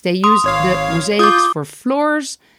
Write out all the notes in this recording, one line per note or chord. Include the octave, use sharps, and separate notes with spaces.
C6 D#6
G#1 C#5 F5
F4 D6 D#6 G6